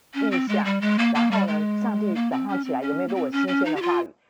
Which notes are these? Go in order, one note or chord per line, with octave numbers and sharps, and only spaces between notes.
C#4
C4
G#3
G3
G#3
A#3
A#3
G3
G#3
A#3
C4
C#4
C4
C#4
A#3
C4
C#4
C#4
D#4
G4
F4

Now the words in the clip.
异象，然后呢，上帝早上起来有没有给我新鲜的话语？